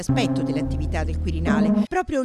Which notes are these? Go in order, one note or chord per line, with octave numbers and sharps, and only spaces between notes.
C3 C4 C#4
D#1
G3 G#3 A#3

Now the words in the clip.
aspetto dell'attività del Quirinale, proprio